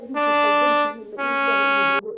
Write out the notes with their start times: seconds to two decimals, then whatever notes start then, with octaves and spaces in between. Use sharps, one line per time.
0.16 D4
1.19 C#4